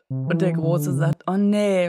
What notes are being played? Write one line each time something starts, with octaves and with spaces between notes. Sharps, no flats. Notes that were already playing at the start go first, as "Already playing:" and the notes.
C3
E3
D3
C3
D3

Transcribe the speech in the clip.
und der Große sagt, oh nee.